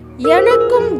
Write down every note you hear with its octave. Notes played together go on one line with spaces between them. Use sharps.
A#4
C5
A#4